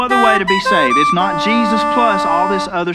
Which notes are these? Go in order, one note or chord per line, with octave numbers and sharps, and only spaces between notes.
G4
B5
C5
D6
D4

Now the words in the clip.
other way to be saved. It's not Jesus plus all this other